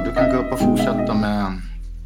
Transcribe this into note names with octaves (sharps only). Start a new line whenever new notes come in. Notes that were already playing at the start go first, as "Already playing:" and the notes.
Already playing: E5
D#5
E5
B1 B2 G#3 G5
E5
D#5